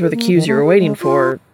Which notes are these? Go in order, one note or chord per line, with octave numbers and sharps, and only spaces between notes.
A4
A#3
D#3
A3
G#4
G#3
F4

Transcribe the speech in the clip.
were the cues you were waiting for,